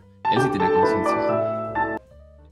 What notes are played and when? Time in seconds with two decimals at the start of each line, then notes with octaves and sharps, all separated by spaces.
0.25 A5
0.36 D3 G4 G5
0.60 A4 A5
0.75 A5
0.83 E4 B4 B5
0.87 A3
1.06 D5 D6
1.29 A2 E5 E6
1.74 A3 E4 A5 A6